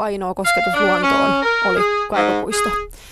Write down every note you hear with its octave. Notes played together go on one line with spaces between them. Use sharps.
F5
D4
C#4
A#4
G#4
G#2
G#4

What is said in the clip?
ainoa kosketus luontoon oli kaivopuisto.